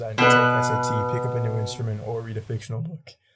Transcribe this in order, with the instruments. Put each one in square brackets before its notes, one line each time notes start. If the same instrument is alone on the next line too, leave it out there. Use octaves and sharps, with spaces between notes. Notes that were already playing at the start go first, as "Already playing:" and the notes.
[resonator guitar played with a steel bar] B2 B4